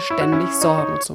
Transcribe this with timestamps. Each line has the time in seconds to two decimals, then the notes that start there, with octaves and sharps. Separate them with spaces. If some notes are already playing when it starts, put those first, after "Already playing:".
Already playing: C#5
0.10 E4
0.21 F#4
0.32 C#4 E4
0.61 D#4
0.78 D#4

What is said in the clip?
ständig Sorgen zu